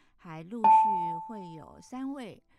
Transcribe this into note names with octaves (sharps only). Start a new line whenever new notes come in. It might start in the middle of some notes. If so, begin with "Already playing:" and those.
A5